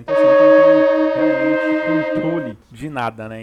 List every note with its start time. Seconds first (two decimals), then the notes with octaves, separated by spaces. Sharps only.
0.08 D#4 C#5
1.16 C5